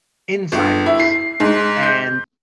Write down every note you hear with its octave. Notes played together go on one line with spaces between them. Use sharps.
G1
E4
C7
G#2
G6